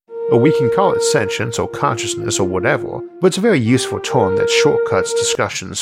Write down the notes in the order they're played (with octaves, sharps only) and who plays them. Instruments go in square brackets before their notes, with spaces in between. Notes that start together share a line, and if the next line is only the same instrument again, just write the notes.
[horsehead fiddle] A#4
F4
G4
A#4
A#4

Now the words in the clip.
Uh, we can call it sentience or consciousness or whatever, but it's a very useful term that shortcuts discussions